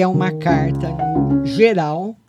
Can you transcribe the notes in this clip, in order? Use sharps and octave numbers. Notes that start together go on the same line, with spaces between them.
D#3
C#2
F#5
C#2
C#4